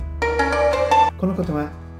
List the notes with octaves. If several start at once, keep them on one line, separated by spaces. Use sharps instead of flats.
A#4
C#4
D5
C5
A5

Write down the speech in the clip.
このことは